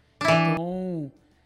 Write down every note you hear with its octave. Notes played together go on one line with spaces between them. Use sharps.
E3 D4 E4